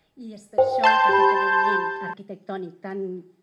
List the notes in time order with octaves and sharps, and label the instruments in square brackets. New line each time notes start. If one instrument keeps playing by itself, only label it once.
[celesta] C5 G5
[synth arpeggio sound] A5 C6 G6
[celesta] G4 B5